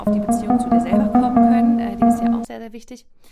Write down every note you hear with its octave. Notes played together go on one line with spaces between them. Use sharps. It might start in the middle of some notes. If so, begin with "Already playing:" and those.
G#3
A#3
B3
A#3
G#3
B3
A#3
A#3